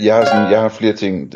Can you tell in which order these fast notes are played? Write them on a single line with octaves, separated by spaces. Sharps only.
F5 C#5 G5 B4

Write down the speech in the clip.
jeg, har sådan, jeg har flere ting,